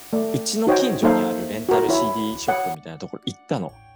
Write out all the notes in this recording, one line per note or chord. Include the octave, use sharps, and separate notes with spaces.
A3 D5
D#4 F#4 C5 C#5 D#5 G5
A#3 D#4 A4 C5 F5
F#4 A#4
E4 C#5
C#5 F#5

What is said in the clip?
うちの近所にあるレンタル CD ショップみたいなところ行ったの。